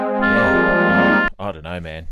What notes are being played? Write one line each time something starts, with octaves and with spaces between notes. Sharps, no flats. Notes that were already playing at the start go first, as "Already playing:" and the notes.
Already playing: G#3 C4
G#3 C4
F4
G3 A#3
F3 G#3
F3 G#3
G3 A#3
D#4